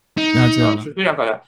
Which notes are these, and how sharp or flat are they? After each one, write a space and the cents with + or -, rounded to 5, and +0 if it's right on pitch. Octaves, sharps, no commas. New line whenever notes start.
D#4 +20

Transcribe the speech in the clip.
那这样是非常高价。